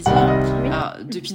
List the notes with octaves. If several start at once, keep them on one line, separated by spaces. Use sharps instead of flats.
C2 C3 D#3 G3 C4 F#5
F#5
D#5